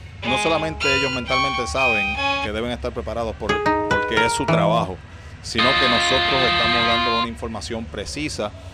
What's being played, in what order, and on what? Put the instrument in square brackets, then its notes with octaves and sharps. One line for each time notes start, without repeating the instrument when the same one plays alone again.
[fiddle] G#3
B4 F6
G5 C#6
G5 D#6
C#4 G#5
[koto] G#4
D#4
B4
A#4
E3
[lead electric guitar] F4 D#5